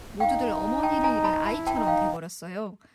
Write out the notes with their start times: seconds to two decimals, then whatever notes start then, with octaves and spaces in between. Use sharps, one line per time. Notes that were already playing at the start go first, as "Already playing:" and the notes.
0.20 D#4 F5 G5
0.83 G5 A5
1.04 G#5 A#5
1.24 A5 B5
1.45 E4 A5 B5
1.67 G5 A5
1.77 D#4
1.87 F5 G5